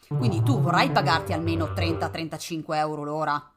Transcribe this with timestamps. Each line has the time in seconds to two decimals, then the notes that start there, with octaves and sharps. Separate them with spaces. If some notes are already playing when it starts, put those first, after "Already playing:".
0.11 D3
0.19 B2
0.27 G2
0.35 A2
0.44 B2
0.55 C#3
0.67 E3
0.78 E3
0.89 D3
1.00 C#3
1.12 G2
1.29 G2
1.46 G2
1.55 F#2
1.62 G2
1.80 F#2
1.88 G2